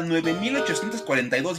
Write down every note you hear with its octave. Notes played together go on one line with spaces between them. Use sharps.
A4 D#5 F5
D#4 G4 A4 D#5 F#6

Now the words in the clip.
9.842